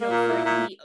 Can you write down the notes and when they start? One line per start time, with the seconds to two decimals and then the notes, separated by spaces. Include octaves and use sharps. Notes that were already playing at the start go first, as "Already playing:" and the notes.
Already playing: A#3
0.10 A#2
0.27 E4
0.44 A#2